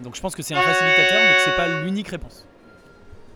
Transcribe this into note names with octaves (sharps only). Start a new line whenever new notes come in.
F#4 C#5 F#5